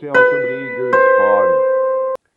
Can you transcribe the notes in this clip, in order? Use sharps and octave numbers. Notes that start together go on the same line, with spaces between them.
B4
C5